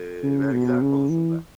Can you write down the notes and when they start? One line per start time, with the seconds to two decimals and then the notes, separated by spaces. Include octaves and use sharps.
0.23 C#3
0.52 B2
0.81 C#3
1.10 E3